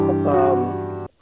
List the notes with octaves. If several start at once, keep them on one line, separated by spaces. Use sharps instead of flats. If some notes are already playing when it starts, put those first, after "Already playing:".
Already playing: G2 E3 G4
F#4